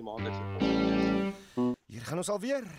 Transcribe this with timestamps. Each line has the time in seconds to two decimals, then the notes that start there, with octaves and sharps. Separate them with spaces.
0.19 G2
0.61 A1 G3
1.57 B2